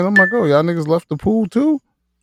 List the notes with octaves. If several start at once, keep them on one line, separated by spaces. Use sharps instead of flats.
A6